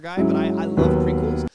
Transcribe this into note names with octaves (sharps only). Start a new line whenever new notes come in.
G#2 F#3 C#4 E4
D#2 D#3 F#3 B3 B4